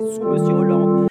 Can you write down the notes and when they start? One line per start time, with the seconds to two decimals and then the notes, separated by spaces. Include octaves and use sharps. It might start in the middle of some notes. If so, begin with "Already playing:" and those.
Already playing: A3
0.23 D#3 G3 C4 F4 A4